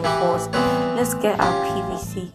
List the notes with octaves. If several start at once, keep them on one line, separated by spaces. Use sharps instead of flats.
E3 E4 G4 B4
E3 B3 C4 B4 C#5
C#4 F4 G4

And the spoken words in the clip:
of us. Let's get our PVC